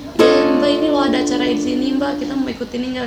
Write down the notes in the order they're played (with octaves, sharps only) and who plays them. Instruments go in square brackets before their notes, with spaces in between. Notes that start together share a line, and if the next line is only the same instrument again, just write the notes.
[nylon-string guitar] D4 F4 A4 C#5 D#5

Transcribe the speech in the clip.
iya ya mbak ini lo ada acara di sini mbak kita mau ikut ini nggak